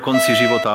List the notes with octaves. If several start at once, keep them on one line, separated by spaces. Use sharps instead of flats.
E5